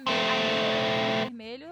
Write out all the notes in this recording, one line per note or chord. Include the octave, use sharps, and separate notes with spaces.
A3 C4